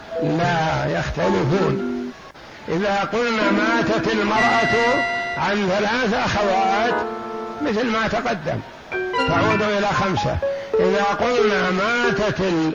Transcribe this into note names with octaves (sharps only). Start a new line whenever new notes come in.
B4 E5
C#3 G#3
D#5
F4 C#5 A5
G3 C4 G4 E6
B3 F4
B3 D#4 E4
B2 F5 B6
A3 A#3 F4
D#4 G#4 B4
A4
E2 A2 F5
F#4 G6 D7
C4 A#4 B5 F6
F#2 A2 E3
A6 D7 E7
C6
G#5
C#5
A4
D6
F5
G#4
D7
G4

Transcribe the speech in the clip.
لا يختلفون. إذا قلنا ماتت المرأة عن ثلاث أخوات مثل ما تقدم تعود إلى خمسة. إذا قلنا ماتت